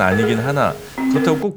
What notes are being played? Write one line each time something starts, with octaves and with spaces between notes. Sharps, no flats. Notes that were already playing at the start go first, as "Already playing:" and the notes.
A#4
G#4
C4
A#4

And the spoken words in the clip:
아니긴 하나 그렇다고 꼭